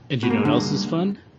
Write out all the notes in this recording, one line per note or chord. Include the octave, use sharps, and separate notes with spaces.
B2
A#3
G#3
D3
G2